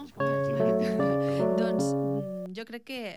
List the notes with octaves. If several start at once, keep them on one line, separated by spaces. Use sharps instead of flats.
C#3 C#5
F#3 A3
C#3 D5
F#3 A3
C#3